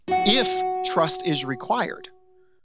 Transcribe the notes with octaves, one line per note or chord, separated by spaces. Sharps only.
F#4 F#5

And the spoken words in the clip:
if trust is required.